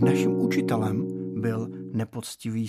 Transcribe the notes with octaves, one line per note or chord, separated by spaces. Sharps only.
B2 F#3 C#4 D4 F#4 A#4